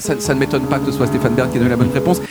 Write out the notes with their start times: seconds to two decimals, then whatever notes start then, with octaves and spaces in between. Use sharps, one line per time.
0.05 G#3
0.25 D2
0.43 D4
0.63 C#3
0.82 G#3
1.02 D2
1.21 G#3
1.40 E2
1.60 B3
1.79 C#3
1.99 G#3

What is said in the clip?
Ça, ça ne m'étonne pas que ce soit Stéphane Bern qui ait donné la bonne réponse.